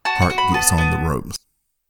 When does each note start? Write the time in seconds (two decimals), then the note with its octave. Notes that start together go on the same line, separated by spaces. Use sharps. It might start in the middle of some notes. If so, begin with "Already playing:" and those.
0.05 F#4 A5
0.22 C#6
0.30 F#4
0.38 B5
0.54 B3 A5
0.78 B3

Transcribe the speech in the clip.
Hart gets on the ropes.